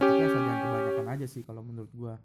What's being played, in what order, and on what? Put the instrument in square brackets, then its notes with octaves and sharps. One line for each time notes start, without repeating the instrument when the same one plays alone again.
[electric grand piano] C#4 G4